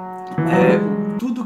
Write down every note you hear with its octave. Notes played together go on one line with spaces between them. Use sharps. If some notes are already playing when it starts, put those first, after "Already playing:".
Already playing: F#3
E3
F3
F#3
G3
G#3